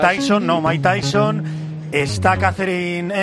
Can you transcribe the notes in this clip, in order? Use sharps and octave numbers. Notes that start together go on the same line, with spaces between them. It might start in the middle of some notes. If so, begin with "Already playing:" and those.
C#4
G#3
B3
D#4
C#3
D#3
C#3
B2
C#3
C#3
D#3
C#3
G#2
F#2
G#2
F#2